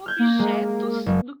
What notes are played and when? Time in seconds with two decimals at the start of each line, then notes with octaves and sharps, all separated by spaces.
0.06 F6 G6 G#6
0.19 A#3
0.39 G#3
1.06 F#1